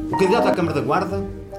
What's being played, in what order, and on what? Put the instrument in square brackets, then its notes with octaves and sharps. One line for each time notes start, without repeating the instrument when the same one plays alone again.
[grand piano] A#5
A5
C4 D#5 F#5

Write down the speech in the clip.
O candidato à Câmara da Guarda